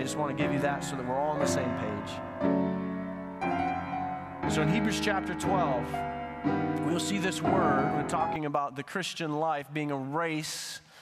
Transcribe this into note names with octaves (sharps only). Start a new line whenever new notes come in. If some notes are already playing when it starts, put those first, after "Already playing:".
Already playing: G2 D#3 G#3 B3 C#5
D2 C#3 F3 D5
C#5
G1 F2 C3 D5
F#2 C#3 F#3 A3 D5
F#1 F2 C#3 G5
F5
F#5
G5
F#5
D#2 D#3 G#3
D#2 D3 G3 B3
F5
G2 D#3 G3 B3
E1 D2 C3 E3 G#3 F5
F#5
F#5
G#5